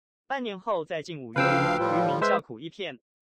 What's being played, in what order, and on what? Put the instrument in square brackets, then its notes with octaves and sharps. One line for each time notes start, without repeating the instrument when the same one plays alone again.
[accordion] D2 F3 F5 [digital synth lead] C#3 [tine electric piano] B4 G5 E6
[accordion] A2 F3 G3 [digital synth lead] F4
[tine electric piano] G#3 C5 E5 [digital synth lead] B4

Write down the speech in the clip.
半年后再进五鱼，渔民叫苦一片。